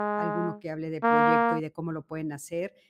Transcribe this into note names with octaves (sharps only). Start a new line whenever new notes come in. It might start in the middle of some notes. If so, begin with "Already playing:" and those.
Already playing: G#3
A#3